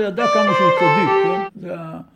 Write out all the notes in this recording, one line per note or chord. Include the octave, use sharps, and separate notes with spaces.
D5
C5
A4
G4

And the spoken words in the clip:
ידע כמה שהוא צדיק, כן? זה